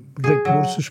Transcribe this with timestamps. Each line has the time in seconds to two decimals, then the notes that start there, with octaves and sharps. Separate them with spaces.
0.24 G#4
0.45 F#3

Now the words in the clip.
recursos